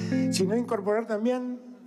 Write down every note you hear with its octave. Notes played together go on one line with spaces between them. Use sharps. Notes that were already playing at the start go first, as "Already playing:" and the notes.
Already playing: A2 F3 A3
C4